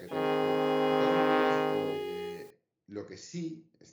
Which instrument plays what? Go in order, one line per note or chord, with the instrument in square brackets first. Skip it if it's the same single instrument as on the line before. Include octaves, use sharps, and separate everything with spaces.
[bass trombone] D#3 [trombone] C4 [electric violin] G#4